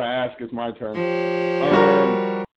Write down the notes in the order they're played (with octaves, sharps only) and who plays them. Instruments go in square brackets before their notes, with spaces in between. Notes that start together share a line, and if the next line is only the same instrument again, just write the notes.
[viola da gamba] F3 G4 C#5
[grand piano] G3 F#4 A#4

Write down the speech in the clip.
to ask. It's my turn. Um,